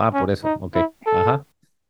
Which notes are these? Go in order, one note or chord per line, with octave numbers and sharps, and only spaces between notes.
C#4
D#4
E4
A4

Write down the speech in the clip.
Ah, por eso, ok. Ajá.